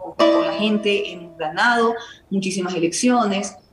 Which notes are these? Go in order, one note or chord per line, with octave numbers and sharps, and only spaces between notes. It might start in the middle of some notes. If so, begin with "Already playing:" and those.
E4 D5 D#5